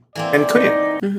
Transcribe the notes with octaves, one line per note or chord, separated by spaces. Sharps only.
E3 A#3 C4 D5
D#4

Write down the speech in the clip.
and couldn't,